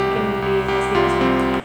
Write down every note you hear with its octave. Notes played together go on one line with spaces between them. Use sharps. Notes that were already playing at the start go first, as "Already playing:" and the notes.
Already playing: C2 G4
C2
C2
C2 G4
C2 F4
G3 C4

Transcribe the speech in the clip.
Mungkin di Mas Dimas nih.